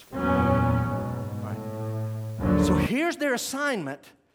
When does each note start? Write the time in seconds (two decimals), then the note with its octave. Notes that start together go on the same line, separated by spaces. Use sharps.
0.17 F#1 E2 A#2 F#3 B3 C#4
0.85 G#2 B2
1.44 A2
2.39 G1 D#2 D3 F3 F#3